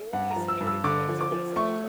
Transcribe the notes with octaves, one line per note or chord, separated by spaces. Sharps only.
G2 F#5
A#5
F3
E6
G2
E6
D3 D6
F3
D6
F3
A3 C#6